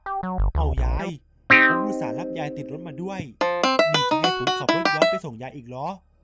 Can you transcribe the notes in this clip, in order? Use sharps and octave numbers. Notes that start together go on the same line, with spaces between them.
G4
F#3
G1
D2
A#1
G3
C4 D#4 G4
F3
C4
E5
B4
D#4
F#4
F#4
E4
G4
E5